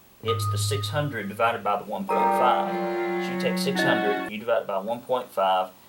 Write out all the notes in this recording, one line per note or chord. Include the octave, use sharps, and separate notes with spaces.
G#2 D#6
G3 F4 A4 A#4 G5 A#5
F#3 F4
C#4 E4 F#4 D#5 F#5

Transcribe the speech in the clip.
it's the 600 divided by the 1.5. So you take 600, you divide it by 1.5,